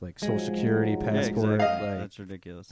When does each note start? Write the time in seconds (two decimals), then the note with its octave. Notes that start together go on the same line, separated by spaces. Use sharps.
0.23 G#2 F3 F#3 G#3
1.59 D#5 F5